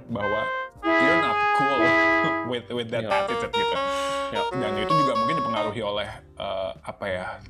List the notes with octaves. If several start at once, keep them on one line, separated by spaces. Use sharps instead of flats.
C5
E4 G#4
G#5
E4
G3
A#3
A#4
C#4
A#4
F#3
C#5
C#5
D#4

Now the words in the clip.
bahwa you're not cool with with that Iya. attitude gitu ya dan itu juga mungkin dipengaruhi oleh eh, apa ya